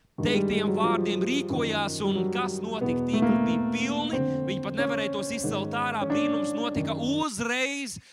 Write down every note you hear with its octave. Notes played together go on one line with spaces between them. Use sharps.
G2 D#3
G#3
G3
G#3
F#3
F3
F#2 D#3
G3
F#3
E2 B2 B3
A3
A#3
A3
F2 D3 C4
C#4
G#2 D#3
C#4
D4
F#2 D#3